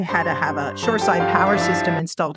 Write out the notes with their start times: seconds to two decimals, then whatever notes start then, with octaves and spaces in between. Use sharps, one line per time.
0.09 G2 C5 C6
0.46 G2
0.82 F3 A4 A5
1.01 G4 G5
1.20 G2 F4 F5
1.38 F5
1.46 E5
1.53 D5
1.57 F3 E4 E5